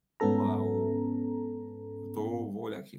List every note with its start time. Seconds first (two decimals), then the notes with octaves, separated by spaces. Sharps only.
0.20 G#2 B3 C#4 A4 A#5